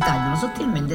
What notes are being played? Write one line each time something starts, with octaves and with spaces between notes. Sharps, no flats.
F#5 A5 B5 E6 F#6 G#6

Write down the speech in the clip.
tagliano sottilmente